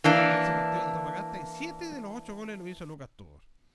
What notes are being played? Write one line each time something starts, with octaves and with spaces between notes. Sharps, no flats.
E3 A#3 D4